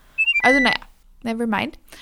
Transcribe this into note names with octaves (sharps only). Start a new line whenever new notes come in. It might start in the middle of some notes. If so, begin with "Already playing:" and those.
E7
F7
D7
B6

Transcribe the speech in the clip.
Also naja, never mind.